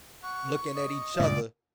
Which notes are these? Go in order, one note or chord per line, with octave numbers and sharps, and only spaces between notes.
F#5 C#6
D#5
C#2 G2 A#2 D5